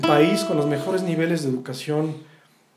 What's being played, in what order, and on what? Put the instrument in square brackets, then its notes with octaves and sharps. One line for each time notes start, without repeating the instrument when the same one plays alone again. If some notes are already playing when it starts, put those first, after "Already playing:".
[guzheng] E4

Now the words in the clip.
país con los mejores niveles de educación,